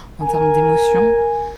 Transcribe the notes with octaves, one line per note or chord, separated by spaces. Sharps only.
A#4 G#5